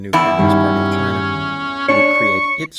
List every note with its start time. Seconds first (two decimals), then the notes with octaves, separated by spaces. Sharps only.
0.13 E2 E4
0.39 G2 D#3 G3 C#4
1.89 D4 C#5 C#6